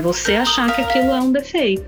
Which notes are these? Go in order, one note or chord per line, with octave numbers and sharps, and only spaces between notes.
A#4 G6
D#6
A#4 F5
F5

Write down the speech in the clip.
Você achar que aquilo é um defeito.